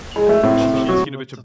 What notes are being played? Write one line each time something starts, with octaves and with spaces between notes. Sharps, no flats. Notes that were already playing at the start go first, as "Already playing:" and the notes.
G#3
A3
A2 C4
F#3